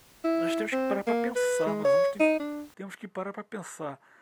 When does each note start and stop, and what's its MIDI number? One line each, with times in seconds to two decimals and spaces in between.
0.25 0.64 64
0.72 0.95 60
1.07 1.29 58
1.36 1.64 71
1.67 1.85 56
1.85 2.09 73
2.20 2.38 63
2.40 2.62 62